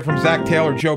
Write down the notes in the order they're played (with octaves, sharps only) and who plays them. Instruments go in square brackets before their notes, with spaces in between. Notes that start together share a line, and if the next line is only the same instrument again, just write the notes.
[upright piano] F2 C3 G3 [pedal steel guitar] F4
[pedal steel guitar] G4
[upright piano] A2 G3 C4 [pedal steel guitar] A#4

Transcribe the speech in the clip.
from Zac Taylor, Joe